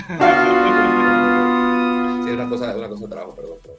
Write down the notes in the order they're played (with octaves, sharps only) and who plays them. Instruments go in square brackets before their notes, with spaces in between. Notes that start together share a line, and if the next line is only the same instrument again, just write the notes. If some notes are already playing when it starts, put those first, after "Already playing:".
[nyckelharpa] B3 D#6 [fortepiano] D4 F#4 F5 [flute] F4